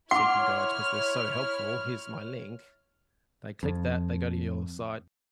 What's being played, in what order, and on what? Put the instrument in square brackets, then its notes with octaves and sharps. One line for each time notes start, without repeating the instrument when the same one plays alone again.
[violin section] E4 C#5 F6 [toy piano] F#5 [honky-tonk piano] C6 D6
[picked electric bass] F2